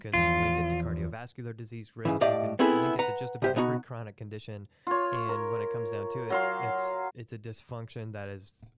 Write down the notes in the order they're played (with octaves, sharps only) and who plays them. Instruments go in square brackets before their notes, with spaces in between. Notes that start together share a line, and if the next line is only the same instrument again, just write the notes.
[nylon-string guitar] E2 G#2 F3 [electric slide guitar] F4
[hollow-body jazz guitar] G#2 C#3 E3
A2 A3 G4 D5 D#5 F5
B3 C4 E4 G#4 A4 B4
B4 F#5 A#5
C2 G4 C5
B2 B3 D#4 F#4
[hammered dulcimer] F4 C#5
A#4
F#3 F5 C6